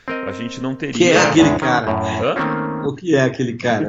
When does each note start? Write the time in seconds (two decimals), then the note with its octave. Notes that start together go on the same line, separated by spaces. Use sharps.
0.08 C4 A#4 D#5
1.15 A#2 D#3 G#3 A3
1.38 E2 A2 G#3
1.62 D#3 C#4 D#4
1.87 F#2 A2
2.36 D#3 A3 A#3 C4 C#4